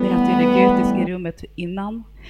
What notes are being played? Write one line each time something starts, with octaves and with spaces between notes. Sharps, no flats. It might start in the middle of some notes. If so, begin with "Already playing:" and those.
Already playing: A2 E3 G3 B3